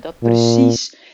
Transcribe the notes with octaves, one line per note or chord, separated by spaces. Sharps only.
A#2